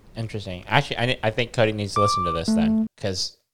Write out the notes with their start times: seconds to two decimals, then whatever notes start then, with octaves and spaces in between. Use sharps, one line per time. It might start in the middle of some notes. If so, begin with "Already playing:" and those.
1.96 D6
2.48 A3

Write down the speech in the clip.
Interesting. Actually, I, I think Cody needs to listen to this then because